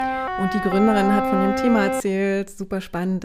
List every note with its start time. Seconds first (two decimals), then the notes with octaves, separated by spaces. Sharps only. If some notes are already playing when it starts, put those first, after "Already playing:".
Already playing: C4
0.27 F#4
0.72 C4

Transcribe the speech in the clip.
Und die Gründerin hat von ihrem Thema erzählt, super spannend.